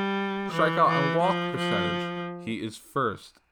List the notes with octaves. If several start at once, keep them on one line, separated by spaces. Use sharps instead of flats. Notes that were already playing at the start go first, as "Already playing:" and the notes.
Already playing: G3
E3
E3
F3
F3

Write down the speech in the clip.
strikeout and walk percentage, he is first.